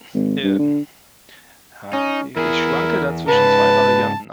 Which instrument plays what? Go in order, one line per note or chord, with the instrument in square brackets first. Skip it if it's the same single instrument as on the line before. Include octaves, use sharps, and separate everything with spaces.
[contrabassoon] G#1
G2
D3
[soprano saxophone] C#4 [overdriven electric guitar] D#4
[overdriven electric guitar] E2 G#4 [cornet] E4 [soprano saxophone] A#4
[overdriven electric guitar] G#2 C#3 [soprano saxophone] B4 [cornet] A5